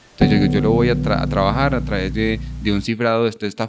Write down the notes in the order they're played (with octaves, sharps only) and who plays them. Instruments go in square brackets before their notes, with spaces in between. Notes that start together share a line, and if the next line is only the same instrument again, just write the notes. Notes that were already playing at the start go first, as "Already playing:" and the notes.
[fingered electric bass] A#1 D3 F#3 B3